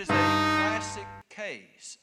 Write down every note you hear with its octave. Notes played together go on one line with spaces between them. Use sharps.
G2 D#4